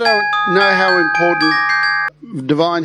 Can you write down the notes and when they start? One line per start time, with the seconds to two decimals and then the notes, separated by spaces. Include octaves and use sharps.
0.05 G#5 G#6
0.33 D#6
0.61 G#5 G#6
0.88 G6
1.15 G#5 D7
1.41 D6 G#6
1.51 A#6
1.69 G6 C7
1.83 G#6